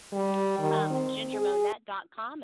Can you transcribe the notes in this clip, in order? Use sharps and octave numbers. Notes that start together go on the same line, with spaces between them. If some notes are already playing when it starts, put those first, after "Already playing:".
G3
D#3
C4
G#4